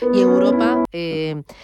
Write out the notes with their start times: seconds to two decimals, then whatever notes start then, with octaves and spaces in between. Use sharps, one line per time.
0.02 B3
0.27 C#4
0.52 E4